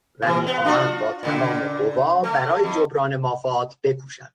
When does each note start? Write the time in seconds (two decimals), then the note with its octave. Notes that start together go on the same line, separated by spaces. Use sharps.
0.22 B2 E3
0.47 B3
0.65 D4 F4 F#4
1.23 A#2 C#3
2.24 A3
2.63 F2